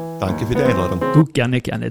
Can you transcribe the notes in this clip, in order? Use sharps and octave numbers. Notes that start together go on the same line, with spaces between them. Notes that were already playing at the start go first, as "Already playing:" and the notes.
Already playing: E3
D#2
B3
E3 C4
C#3 C4